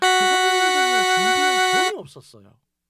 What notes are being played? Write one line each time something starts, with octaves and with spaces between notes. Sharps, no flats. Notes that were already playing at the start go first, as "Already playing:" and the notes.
F#4 F#5 B6